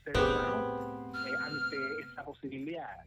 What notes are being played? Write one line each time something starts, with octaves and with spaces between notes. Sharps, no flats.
A2 B3 C4 G4 G#4
F6